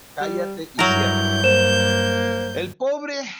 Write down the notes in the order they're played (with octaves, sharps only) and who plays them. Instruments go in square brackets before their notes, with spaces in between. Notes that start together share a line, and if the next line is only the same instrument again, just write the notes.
[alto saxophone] G3
[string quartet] G2 G6 [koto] F#3 A#4 [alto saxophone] E4
[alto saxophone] A#3 [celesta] C5 E7